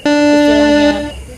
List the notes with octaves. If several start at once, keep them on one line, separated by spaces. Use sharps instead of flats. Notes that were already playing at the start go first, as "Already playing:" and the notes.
D4